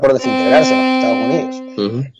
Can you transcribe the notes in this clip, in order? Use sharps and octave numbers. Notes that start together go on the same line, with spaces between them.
C4